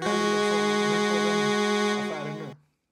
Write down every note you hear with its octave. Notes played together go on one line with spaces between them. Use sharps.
G#3 F#4